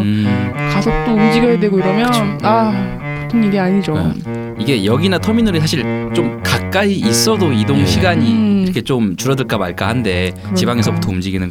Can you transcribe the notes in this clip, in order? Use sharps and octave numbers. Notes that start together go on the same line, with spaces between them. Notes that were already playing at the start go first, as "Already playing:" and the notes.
B2
D3
D#3
D#3
F3
D#3
D3
A#2
B2
D3
D3
D#3
A#2
A#2
G#2
F#2
G#2
A#2
A#2
F#2
A#2
G#2
A#2
F#2
F#2
F#2
G#2
G#2